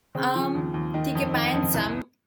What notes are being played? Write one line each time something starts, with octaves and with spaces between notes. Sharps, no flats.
C#3 C4
F3
D#2
D#2
D#3
F2
D#3
F2
C2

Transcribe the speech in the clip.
ähm, die gemeinsam